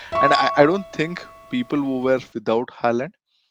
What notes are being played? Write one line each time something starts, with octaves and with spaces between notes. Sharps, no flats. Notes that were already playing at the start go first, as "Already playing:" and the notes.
E5 C#6